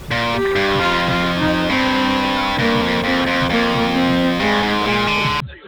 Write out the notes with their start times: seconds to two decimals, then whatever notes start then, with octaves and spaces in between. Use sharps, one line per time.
0.11 A#2
0.34 G4
0.56 G2
0.79 F2 F4
1.09 F4
1.39 D#4
1.69 G2 C4
2.59 G2 A#3
2.82 F2
3.04 F2 C4
3.27 F2
3.50 F2 A#3
3.94 C4
4.40 G2 G#3
4.63 G#2
4.85 A#2 G#3
5.07 D3